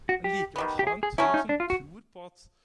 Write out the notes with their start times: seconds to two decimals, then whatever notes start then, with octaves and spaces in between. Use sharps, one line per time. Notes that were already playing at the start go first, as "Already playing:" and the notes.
0.09 F#4
0.24 G4
0.56 D#3 G3 B3
0.79 G4
0.87 G#4
1.03 G#4
1.18 F#3 A3 C#4 E4
1.34 D#4
1.49 D4
1.60 F4
1.70 F#4